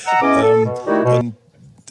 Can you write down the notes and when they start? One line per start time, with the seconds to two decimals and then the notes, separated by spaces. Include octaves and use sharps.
0.06 D#5 F#5 A#5 E6
0.22 E2 C#4 D#5 D6
0.42 A4
0.64 B2
0.86 D#3 G3 A3 D#4 E4 F#4
1.04 B2